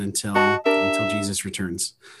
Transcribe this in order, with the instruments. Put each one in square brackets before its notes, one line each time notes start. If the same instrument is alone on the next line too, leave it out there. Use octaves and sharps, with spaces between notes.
[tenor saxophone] F#4 [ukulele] D#5 A5
[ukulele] D4 G4 A#4 [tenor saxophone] E5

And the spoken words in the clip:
until until Jesus returns.